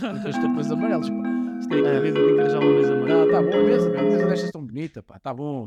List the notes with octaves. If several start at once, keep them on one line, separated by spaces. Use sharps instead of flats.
G#3
B3 E4
G#3
B3 E4
G#3
B3 E4
A3
D4 F4 G#4 B4
A3
D4 F4 G#4 B4
A3
D4 F4 G#4 B4
A3
D4 F4 G#4 B4
F3
G#3 D4 G#4 C5
F3
G#3 D4 G#4 C5
F3